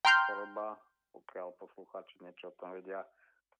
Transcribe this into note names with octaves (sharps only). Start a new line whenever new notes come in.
G5 A#5 C6 F6 G6